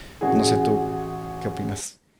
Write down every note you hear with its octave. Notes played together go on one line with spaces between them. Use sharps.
A1 F#4 G#4